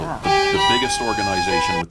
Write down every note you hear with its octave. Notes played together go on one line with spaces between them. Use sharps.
G4 G#5
B5
G#5
B4